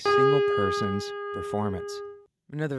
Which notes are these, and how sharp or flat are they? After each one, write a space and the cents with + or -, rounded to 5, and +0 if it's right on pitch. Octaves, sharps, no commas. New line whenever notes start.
G#4 -35